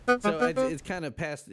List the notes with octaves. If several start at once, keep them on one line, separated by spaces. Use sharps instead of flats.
B3
G#3
B3
C4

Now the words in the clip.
So it's, it's kind of passed.